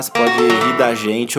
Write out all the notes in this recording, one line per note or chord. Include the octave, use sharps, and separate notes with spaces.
A#3
F#4
A4
F#3
E3